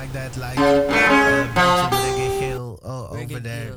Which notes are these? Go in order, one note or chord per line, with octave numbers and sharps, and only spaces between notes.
C#3
G2 A#2 A3
G#3 C#4
F3
G4